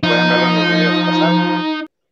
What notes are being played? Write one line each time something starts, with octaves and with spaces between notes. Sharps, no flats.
F3 D#4